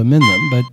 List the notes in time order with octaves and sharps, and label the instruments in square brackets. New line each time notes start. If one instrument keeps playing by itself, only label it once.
[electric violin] C6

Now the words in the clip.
amend them, but